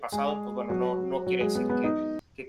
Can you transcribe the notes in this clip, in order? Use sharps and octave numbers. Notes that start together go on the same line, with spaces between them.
G#3 G#4
F#3 F#4
F#3 F#4
G#3 G#4
B3 B4
B3 B4
D#4 D#5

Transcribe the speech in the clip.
pasado, pues bueno, no, no quiere decir que, que